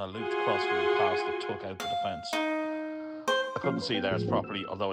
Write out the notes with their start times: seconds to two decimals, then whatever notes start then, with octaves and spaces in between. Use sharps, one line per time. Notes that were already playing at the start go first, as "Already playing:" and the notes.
0.19 F4 F#4 G#4 F#5 G#5 C6
1.80 F5
2.33 D#4
3.28 C5
3.64 F3 C#4 F5 C6
3.82 B4
3.94 B3 G5
4.11 A2 F3 G#3
4.28 G#2 E3 A#3 C4 F#4
4.44 E6